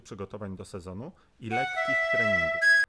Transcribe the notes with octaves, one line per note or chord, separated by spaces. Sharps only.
F#5
E5
G#6